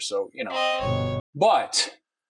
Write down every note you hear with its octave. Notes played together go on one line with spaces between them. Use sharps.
C4 D#5
G1 B2 C#5